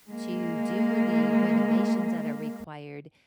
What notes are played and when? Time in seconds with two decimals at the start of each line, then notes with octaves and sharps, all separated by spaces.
0.10 G#3 A#3